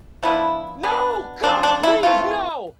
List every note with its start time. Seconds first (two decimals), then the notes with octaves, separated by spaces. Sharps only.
0.23 F3 B3 D4 E4
0.83 B2 B3 D4
1.43 F3 G#3 C4 D4
1.63 D4
1.83 E4
2.03 E3 A3 C4 F4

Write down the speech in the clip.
No, God, please, no!